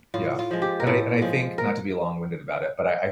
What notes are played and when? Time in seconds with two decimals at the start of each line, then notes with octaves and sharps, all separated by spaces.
0.14 A2 F4
0.39 F4
0.51 F3 G#3
0.62 G4
0.80 A#4
0.87 A2 A4
1.22 F3 G#3
1.58 A#4